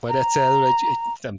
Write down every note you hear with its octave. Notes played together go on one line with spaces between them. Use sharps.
A#5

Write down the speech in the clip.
Majd egyszer egy, egy, nem